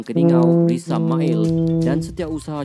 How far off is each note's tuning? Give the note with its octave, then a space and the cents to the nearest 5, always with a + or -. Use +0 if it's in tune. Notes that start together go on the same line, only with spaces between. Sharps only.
E3 +45
E3 -5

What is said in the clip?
Keningau Rizam Mail dan Setiausaha